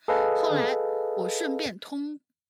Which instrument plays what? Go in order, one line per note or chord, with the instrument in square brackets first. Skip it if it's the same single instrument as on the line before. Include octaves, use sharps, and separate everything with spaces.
[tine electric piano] G#4 A4 B4 D#5 F5